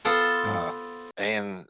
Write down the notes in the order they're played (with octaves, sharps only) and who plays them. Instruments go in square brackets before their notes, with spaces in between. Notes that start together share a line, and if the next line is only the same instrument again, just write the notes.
[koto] B3 F4 A4 C5 G5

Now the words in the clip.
hmm. uh, and